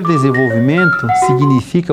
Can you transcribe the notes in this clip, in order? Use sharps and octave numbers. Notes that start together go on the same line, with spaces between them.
D6
G4
A#6
C#5
F6
E6
F#5
F#4
C6